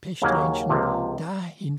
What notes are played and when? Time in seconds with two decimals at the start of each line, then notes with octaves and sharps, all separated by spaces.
0.22 D#2 C#3 F#3 A#3 C#4
0.69 C#2 C3 F3 A#3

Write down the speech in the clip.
Pechtränchen dahin